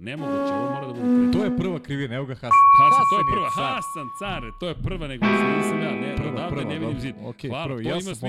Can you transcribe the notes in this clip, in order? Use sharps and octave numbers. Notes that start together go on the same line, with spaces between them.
C#4
B3
C#6 D7
G#3 A3 B3 E4 F#4 G4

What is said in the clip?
Nemoguće, ovo mora da bude treća. To je prva krivina, evo ga Hasan. Hasan, to je prva. car. Hasan, care, to je prva, nego nisam ja. Ne, Prva, odavde prva, ne vidim zid. Okej, Hvala, prva. to Ja ima sam smisla.